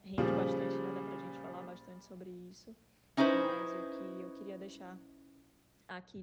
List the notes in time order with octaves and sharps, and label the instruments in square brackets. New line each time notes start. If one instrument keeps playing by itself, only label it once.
[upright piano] A#2 C#3 F3 G3
[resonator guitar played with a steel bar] C#4 D#4 E4 B4 C5